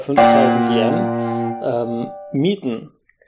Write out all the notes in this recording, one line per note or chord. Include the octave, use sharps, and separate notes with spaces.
A#2 D5 F#5 G5